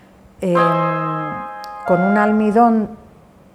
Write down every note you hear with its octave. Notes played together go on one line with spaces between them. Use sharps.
C5 D#5 G#5 E6
F5